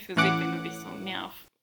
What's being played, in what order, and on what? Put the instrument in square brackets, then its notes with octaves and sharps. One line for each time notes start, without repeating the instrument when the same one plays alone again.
[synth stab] A2 E3 C#4 F#5 D6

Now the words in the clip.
Physik, wenn du dich so mehr auf,